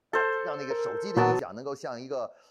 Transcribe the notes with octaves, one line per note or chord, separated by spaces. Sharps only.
A4 C5
A#4
A#2 F#3 B3 A#4 F#5 A5